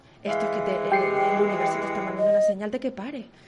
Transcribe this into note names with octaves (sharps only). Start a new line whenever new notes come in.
E3 G#3 E5 F5
G4 G5 C7 C#7
D#5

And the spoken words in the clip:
Esto es que te, eh, el universo te está mandando una señal de que pare.